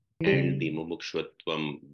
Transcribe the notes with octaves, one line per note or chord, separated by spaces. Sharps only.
E3
G3
C#3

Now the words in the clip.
and the mumukshvatvam